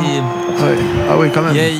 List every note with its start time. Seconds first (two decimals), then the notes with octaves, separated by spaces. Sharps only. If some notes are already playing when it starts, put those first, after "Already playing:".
0.04 F3
0.97 D5